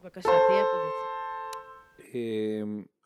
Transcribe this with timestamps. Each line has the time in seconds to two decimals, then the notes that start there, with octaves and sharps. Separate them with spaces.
0.25 A4 C5